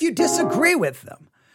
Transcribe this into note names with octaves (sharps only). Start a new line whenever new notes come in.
C3 F4 G#4
F4
D#4 G4
F4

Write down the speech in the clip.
you disagree with them.